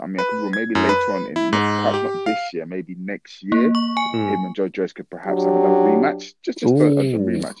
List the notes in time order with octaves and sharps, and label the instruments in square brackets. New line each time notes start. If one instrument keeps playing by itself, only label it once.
[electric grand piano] B4
G#6
F#2
B4
E4
G#2
G4
F5
[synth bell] A#3
C#6
G#5
[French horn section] F#3 D4 G4